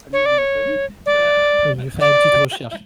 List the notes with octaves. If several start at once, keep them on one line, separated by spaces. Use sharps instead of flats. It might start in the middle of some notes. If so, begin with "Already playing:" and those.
C#5
D5
C#5
D5
D5